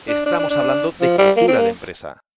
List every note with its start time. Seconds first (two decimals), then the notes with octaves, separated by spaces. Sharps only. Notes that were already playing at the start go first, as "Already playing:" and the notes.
0.08 D4
0.26 D4
0.39 D4
0.50 D4
1.01 F3
1.18 G3
1.37 A#3
1.48 C4
1.58 A#3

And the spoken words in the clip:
estamos hablando de cultura de empresa.